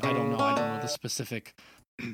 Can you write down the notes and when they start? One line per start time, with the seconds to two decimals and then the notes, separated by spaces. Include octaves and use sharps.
0.03 C#3
0.39 C#4
0.57 D3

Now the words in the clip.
I don't know. I don't know the specific